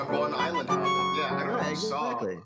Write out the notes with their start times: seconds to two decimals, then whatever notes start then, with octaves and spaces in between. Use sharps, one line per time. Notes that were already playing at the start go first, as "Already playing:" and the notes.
Already playing: B2
0.08 A3 D4 F#4 B4
0.38 F#2 B5
0.54 B5
0.68 C#3 F#3 C#4 F#4 D6
0.84 C#6
0.99 F#2
1.30 C#3 F#3 C#4 F#4
1.60 F#2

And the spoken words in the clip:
I'm going island hopping. Yeah, I don't know if you exactly.